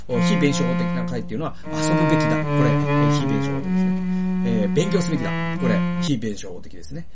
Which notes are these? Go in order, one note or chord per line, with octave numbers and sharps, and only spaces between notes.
F3
F3
D#3
D3
D3
C#3
F#3
F#3
F3
E3
F3